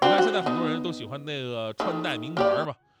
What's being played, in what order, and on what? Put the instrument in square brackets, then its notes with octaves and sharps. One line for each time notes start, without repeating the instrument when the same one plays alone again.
[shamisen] C4 D4 F#4
F#4
B3 D#4
D#3 A3
A#3 G4 D5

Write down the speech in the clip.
你看现在很多人都喜欢那个穿戴名牌吧，